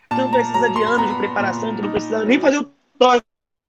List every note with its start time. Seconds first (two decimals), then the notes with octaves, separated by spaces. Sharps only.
0.11 A#2 A5
0.33 A#5
0.54 F#3 A#5
0.76 C6
0.87 B5
0.98 B3 A#5
1.10 B5
1.40 A#2
1.83 D#4
2.26 F#3